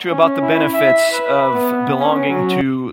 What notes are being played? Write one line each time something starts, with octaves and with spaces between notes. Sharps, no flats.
C#4
E4
E5
B4
B3
C#4
F#3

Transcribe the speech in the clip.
to you about the benefits of belonging to